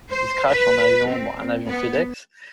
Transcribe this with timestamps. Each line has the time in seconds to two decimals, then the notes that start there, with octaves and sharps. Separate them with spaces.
0.11 C5
0.49 B4
1.10 C4
1.66 B3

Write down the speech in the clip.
qui se crache en avion, bon, un avion FedEx,